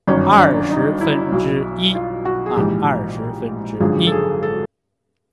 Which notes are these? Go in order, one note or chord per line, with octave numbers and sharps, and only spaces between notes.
G1 F#2 D#3 C#4
D4
D#4
E4
B1 B2
F4
F#4
G#4
A#1 G#2 E3 G4
G#1 F#2 D3 F3 G#4
A4
G#4
A4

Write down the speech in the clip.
二十分之一啊，二十分之一。